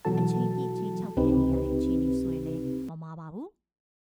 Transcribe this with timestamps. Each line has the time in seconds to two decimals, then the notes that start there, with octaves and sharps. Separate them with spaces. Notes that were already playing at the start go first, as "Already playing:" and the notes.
0.05 B2 E3 F#3 F#4 A4 A5
1.17 C#2 C3 C4 D#4 G4 B4